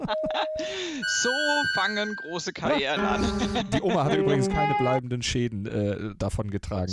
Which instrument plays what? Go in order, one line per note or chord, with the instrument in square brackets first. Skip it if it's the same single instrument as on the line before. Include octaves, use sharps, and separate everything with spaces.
[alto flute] D#5
[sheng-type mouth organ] F#6 [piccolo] G6
[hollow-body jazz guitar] G3 G#3
[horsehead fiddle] G3
G#4